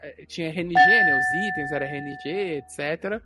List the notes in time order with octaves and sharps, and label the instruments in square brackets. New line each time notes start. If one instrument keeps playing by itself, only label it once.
[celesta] F#5 A6